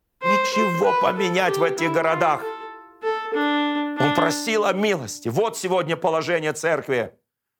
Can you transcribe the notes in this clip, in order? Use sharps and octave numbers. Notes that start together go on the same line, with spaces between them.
C5
C5
B4
A4
G4
E4
F4
A4
A4
D4
D4